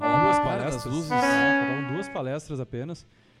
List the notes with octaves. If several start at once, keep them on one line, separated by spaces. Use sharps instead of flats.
D4
B3
C#4